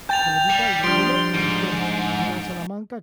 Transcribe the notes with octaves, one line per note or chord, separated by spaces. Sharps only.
G5 G6 A6 F7
G3
F3 G3 D4 C6 D7
G#2